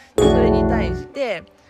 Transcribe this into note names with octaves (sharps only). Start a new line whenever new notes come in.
B1 F2 A2 E3 D4 F#4 G#4